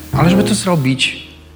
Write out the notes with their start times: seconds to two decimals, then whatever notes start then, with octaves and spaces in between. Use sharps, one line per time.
0.13 C2
0.27 C4
0.34 A#2 G#3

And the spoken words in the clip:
Ale żeby to zrobić,